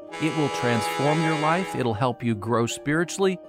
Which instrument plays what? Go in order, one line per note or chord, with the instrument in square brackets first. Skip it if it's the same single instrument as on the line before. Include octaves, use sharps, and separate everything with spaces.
[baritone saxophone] E3 [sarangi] G#4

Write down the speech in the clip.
It will transform your life, it'll help you grow spiritually.